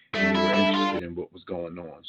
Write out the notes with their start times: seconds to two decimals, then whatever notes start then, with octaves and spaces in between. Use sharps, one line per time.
0.15 G3 A3 D4 A4
0.35 E4
0.54 E4
0.74 F4